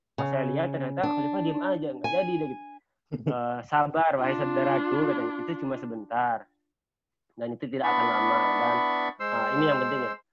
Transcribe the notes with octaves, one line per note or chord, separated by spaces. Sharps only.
C#3
D4
G#5
D4 F4
B3 D4 E4 D5 B5 C#6
G#3 C5 C6 E6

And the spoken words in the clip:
pas saya lihat ternyata Khalifah diam aja, nggak jadi deh gitu. Eh, sabar wahai saudaraku katanya. Itu cuma sebentar dan itu tidak akan lama dan eh, ini yang penting ya.